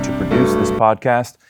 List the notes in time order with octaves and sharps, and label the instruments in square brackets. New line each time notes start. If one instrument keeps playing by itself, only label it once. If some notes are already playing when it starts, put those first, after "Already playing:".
Already playing: [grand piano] C3 G3 D4 G4
G2 F#3 A3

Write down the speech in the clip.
to produce this podcast,